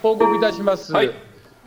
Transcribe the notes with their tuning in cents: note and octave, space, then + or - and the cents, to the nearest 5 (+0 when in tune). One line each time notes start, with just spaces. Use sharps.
E4 +40 G#4 +0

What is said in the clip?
報告いたします、はい、